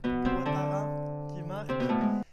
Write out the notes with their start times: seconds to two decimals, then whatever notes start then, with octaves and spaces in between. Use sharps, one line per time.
0.04 B2 B3
0.25 C3 C4
0.45 D3 D4
1.69 C3 C4
1.80 B2 B3
1.89 A2 A3
2.01 G#3